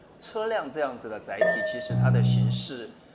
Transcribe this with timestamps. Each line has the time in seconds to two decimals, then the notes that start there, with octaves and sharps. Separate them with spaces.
1.41 D#5
1.90 B1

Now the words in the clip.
车辆这样子的载体，其实它的形式